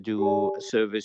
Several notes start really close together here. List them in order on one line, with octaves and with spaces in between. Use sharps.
G4 G#5 D5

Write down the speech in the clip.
do a service